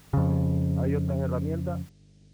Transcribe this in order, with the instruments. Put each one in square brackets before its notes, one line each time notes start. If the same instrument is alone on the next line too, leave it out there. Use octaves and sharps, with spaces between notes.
[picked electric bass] F2 C#3